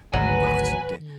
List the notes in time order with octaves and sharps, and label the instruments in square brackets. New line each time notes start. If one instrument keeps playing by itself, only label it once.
[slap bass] G#1 D2 [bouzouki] F#3 [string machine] B4 [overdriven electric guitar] G#5